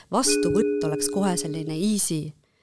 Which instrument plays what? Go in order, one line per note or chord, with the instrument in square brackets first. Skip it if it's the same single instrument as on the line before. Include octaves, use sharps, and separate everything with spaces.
[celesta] D4 G#4 F#6 D#7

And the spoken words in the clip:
vastuvõtt oleks kohe selline easy,